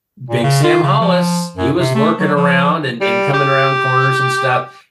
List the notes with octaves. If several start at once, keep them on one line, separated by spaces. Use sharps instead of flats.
A#2
C#3
F4
C#3
F3
F#2
C3
A3
F#3
F3
G3
G4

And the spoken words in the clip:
Big Sam Hollis, he was lurking around and, and coming around corners and stuff.